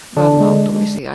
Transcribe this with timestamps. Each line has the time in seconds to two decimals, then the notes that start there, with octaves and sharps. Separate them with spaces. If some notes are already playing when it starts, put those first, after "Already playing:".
0.17 D3 D4
0.40 G#3